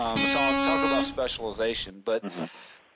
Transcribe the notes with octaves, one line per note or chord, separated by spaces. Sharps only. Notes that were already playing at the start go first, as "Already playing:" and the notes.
C#4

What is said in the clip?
Um, so I'm talking about specialization, but mm-hmm.